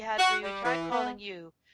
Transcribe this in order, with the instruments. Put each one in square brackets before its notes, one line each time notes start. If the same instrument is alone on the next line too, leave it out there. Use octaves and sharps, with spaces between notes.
[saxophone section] F#4
G3
E3
B3